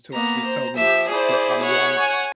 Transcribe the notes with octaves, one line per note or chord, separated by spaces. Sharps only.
A#3 B3 A#5
C5
F3 G4 E5
E4 G#4 C5 D5
C#5 F#5
G#5